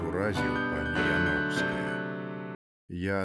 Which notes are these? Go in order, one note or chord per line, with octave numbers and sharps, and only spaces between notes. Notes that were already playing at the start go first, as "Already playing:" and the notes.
Already playing: F#2 D3 G3 C4 D6
B2 G3 B3 D4 F#6
G6
F#6
G6
D3 F#3 A3 D4 F#6
G6
F#6
G6
F#6
C3 F#3 A3 D4 G6
G6
F#6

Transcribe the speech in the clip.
уразіў пані яноўская. Я